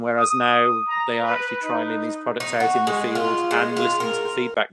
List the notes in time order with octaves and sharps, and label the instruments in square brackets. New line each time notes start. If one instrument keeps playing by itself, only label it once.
[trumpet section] D#6
A#5
B4
D#4
[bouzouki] D#4
F#4
G#3
F4
G#3
F4
A#4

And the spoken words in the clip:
whereas now they are actually trialing these products out in the field and listening to the feedback